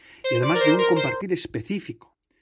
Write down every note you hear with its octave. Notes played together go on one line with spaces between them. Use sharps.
C5
D5
A#4
C5
A#4
C5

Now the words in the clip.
Y además de un compartir específico.